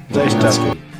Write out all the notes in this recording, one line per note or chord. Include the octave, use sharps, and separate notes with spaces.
G2 B3 D4 A#4 C#5 G5
A#2
G2